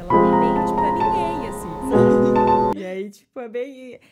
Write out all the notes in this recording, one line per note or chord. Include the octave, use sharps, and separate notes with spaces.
C3 F3 G#3 C4 B5
A#5
A5
A#5
A5
B2 G#3 B3
A5
A5